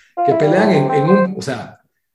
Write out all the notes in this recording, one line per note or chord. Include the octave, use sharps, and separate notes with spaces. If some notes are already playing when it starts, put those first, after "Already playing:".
F4
E4
G3
A2
C3
C4
C5